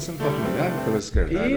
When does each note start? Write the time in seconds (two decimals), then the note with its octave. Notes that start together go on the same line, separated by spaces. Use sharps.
0.19 D3 A3
0.28 G3
0.37 A3
0.45 C4
0.54 C3 D4
0.66 A3
0.78 C4